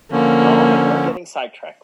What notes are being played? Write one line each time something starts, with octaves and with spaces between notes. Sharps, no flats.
D3 F3 A#3 C#4